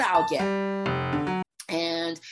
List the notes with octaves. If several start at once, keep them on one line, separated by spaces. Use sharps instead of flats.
A5
G3
F1
D3
F#3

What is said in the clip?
I'll get. And